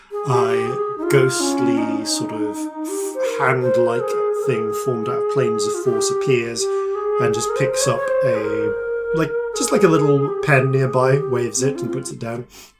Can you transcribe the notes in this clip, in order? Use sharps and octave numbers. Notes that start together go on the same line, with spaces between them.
G#4
G4
G4
G#4
D#4
F4
C#4
D#4
G4
C5
A#4
C5
A#4
G#4
G#4
A#4
G#4
F4
G4
G4
G#4
G#4
A#4
C5
C5
C#5
C#5
C5
G#4
A#4
G#4
G4
G#4
G4
G#4
G4
G4
C4
F4
F4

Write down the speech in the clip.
a ghostly sort of hand-like thing formed out of planes of force appears, and just picks up a like just like a little pen nearby, waves it, and puts it down.